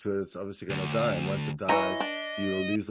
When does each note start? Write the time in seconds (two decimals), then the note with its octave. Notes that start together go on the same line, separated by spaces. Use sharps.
0.70 D2
1.69 E3 C#5 D#5 A#5
2.00 D4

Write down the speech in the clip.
to it, it's obviously going to die. And once it dies, you'll lose